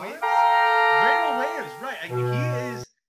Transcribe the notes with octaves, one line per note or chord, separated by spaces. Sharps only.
A4 F5 G5 A#5 D6 F6
B2